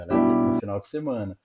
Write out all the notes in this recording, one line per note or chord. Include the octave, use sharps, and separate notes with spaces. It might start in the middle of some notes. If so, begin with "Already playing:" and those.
B1 B2 G3 D4 E4 G4